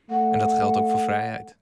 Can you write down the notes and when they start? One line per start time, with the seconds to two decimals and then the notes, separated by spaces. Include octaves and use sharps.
0.10 A3 F#5